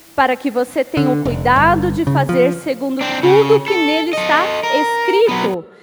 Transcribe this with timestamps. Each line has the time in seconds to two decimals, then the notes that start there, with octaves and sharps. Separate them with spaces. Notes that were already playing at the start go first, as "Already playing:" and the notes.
0.97 D3
1.25 F1
1.56 G1
2.07 C#3
2.29 F3
3.01 C4 D4
3.23 C#3
3.68 A4
4.13 A4 D#5
4.63 A#4
5.29 F#3 B3